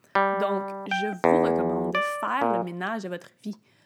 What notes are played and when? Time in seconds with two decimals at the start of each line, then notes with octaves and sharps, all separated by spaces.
0.15 G3
0.91 G5
1.24 E2
1.95 D5
2.41 A#2